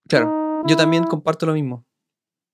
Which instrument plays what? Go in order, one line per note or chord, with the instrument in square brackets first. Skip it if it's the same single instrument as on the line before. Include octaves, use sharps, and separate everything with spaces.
[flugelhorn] D#4
E4